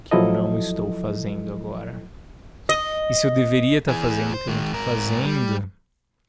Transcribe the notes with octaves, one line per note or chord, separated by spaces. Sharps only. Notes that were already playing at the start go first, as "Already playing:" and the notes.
F3 F#3 E4 A4 D#5
D#5
E3 G#4
C5
D#3 G#3
G#2 A#4
G3